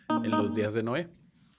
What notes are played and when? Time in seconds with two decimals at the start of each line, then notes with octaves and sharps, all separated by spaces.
0.09 A#2 D#4
0.33 D#4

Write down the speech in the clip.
en los días de Noé.